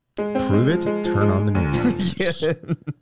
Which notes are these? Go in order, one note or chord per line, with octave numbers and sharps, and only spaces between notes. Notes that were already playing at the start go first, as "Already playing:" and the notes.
G#3
C4
G#3
F3
G#3
F3
G#3
G#3
D2
F3